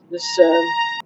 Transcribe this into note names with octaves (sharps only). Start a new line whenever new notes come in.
A#5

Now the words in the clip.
Dus uh,